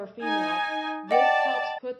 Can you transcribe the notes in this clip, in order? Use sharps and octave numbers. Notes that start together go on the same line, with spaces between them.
D#4 G#5
D5 D#5 F#5 G5 A5